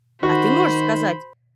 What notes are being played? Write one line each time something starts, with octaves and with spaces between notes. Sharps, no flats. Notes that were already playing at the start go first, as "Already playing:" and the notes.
D#3 F#4 C5 B5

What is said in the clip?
А ты можешь сказать,